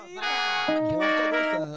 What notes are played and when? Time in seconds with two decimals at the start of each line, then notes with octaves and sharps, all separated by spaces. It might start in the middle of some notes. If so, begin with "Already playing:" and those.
0.22 A#3 G#4 F#5
0.68 D#4
1.01 A#3 F#4 D5
1.32 A#3 E4 A#4